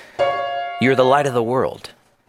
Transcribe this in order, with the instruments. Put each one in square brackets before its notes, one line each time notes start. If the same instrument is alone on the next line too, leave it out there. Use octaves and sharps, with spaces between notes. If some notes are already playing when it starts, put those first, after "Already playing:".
[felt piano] C#5 F5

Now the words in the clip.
You're the light of the world.